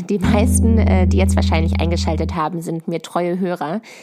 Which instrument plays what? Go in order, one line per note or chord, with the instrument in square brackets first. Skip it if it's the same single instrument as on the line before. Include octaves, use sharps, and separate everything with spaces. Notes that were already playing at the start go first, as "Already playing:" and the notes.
[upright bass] E2 G3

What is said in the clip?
Die meisten, äh, die jetzt wahrscheinlich eingeschaltet haben, sind mir treue Hörer,